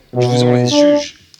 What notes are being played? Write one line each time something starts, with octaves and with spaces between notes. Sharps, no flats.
B2
D4